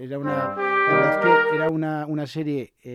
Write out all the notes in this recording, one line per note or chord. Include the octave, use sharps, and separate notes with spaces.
G2 G3 C4
G4
D#3 G3 A#3
A#4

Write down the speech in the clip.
era una, la verdad que era una, una serie